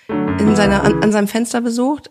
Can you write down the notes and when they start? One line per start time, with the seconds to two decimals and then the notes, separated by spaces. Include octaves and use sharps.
0.09 D3 F#3 A3
0.28 F#2
0.46 E3 B3 E4
0.64 C#2
0.83 C#3 E3